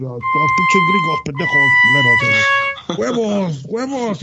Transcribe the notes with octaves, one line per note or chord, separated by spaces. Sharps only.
C6
B5
C#5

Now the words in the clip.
Los pinches gringos, pendejos, culeros. huevos, huevos.